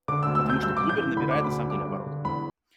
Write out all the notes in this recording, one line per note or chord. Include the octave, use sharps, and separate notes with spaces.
D3 D6
E6
D2
E6
D2
G6
G2 E6
D6
G2
G6
E3
D3 B5
D2 D6
B5
D3
G2 D6
G2
D3
E2 B5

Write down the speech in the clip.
потому что Bloober mm-hmm. набирает на самом деле обороты.